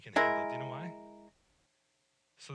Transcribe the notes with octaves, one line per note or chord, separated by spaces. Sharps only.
G#3 E4 A#4